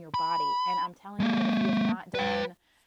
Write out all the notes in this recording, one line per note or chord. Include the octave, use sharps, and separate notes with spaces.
B5
G#3 A#3
B4 G5